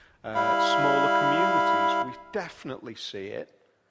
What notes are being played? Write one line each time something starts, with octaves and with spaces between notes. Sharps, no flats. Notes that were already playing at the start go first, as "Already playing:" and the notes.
G3 E4 F5 B5